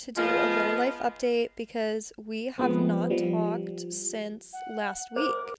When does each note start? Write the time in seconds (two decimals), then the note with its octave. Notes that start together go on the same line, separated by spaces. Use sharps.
0.17 F3 G#3 B3 F4
2.58 F3 G#3 B3 C4
3.10 F3 G3
4.53 F#5
5.16 A#4 C5 D6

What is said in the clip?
to do a little life update because we have not talked since last week.